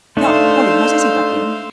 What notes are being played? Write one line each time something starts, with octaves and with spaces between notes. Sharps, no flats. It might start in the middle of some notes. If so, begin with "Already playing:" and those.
A3 D4 D#4 C5 F5 E6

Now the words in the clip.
ja olihan se sitäkin.